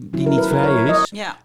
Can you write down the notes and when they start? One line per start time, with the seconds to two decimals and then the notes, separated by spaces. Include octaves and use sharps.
0.13 D#3 F#3 C#4 E4
0.26 A#4
0.38 B4
0.51 A#4
0.63 C#5
0.89 D#5